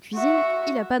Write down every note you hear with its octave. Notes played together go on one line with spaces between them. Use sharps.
F#4 E5